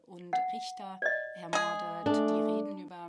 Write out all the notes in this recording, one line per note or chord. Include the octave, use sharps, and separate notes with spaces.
F#5
D5 D#5
G#3 G#4
A3 D4